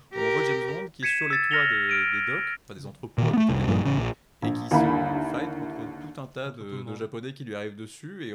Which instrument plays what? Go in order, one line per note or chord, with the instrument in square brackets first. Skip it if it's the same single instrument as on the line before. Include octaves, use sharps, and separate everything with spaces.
[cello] G4 A#4
[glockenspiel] G#6 B6 C#7 D#7 E7
E6 A6
F6 A#6 C#7 F7 G7
F6 D7 D#7
A#6
[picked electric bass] A#2 D#3
A3 B3
F1 C2
A#1 G2 A#2 F3
A1 C#3
A#1
[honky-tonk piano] A#1
D#2 D3 A#3 E4 B5